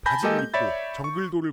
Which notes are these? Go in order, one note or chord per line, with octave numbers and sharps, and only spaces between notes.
G#5 A5 B5 G6 A#6
G#3 A#3 G4 A4 D#5 G#5
G6
C#5 D5 E5 B5 A6
C#6